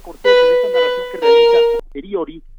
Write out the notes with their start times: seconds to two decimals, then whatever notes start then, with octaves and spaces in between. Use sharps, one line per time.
0.25 B4
0.74 B4
1.23 A#4